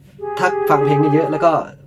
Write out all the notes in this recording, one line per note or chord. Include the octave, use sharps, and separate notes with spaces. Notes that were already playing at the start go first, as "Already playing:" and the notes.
G4 G#4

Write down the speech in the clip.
ถ้าฟังเพลงเยอะๆแล้วก็